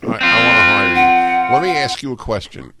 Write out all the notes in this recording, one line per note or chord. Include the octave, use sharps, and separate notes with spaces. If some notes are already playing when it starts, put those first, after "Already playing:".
C4 F4
F#5